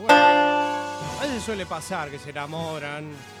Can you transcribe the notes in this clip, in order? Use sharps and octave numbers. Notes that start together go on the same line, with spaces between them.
F3 D4